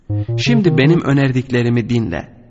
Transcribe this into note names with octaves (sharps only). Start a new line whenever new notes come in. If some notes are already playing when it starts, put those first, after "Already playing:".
G#2
A#2
C#3
D#3
D#3